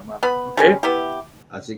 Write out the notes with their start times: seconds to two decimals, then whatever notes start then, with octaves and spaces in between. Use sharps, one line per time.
0.23 B3 B5
0.57 G3 G#3 C#4
0.83 B3 E4 G4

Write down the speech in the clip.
hermano. ¿Ok? Así